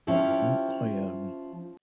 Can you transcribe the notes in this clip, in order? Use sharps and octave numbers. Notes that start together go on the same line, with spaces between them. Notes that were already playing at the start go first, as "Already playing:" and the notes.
F3 C#4 E4 G4